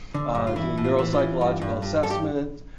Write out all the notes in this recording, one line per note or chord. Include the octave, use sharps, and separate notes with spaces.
D3
G2
F4
E3 E4
A2
F4
E3
F4
E3
G2
G2
G2
G2 A4
G4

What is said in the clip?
uh, doing neuropsychological assessment,